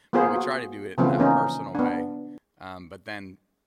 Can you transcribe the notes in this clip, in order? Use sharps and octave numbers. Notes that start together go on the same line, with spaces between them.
A#3 B3 F4 G#4 C5
F#4
C#3 E3 F3 A3 B3 C4
E3 A#3 C#4 D#4
B3 D4